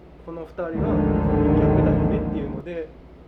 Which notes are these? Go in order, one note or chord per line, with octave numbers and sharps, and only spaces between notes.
A1 D#2 D3 D#3 F3 G#3